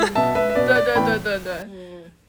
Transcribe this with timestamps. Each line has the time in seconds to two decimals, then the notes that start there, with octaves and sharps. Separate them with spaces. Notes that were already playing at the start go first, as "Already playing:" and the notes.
0.15 B2 B3 E5 A5
0.35 B4 E5
0.50 E5
0.55 B2 B3 D5
0.76 D5
0.95 A2 E3 B3 G5 B5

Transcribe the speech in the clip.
对对对对对，嗯，